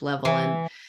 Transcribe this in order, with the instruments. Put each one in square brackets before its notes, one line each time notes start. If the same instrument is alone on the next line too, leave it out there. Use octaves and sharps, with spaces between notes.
[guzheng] E3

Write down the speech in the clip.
level and